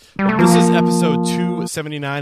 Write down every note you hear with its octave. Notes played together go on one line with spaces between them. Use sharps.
G3
A3
F3 A#3